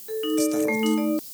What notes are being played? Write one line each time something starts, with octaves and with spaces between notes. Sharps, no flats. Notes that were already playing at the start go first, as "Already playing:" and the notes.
A4
D#4
D5
A4
A3
D#4
D5